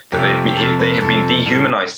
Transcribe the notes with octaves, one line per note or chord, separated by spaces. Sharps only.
F2 C3 F3 A3 G4
G4
F2 C3 F3 A4
B4
F2 C3 F3 A4
A2 G3 A4